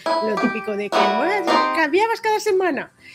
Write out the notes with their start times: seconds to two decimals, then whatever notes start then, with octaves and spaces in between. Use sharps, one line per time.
0.06 E4
0.37 G4
0.92 G3 A3 B3 E4 F#4
1.47 C4 D#4 G4 C5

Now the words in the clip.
lo típico de que cambiabas cada semana